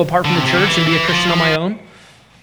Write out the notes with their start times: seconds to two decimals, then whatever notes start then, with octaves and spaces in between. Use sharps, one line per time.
0.25 D3
0.35 C3
0.46 C3
0.57 D3
0.67 E3
0.87 E3
1.08 F3
1.29 F3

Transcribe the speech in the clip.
apart from the church and be a Christian on my own.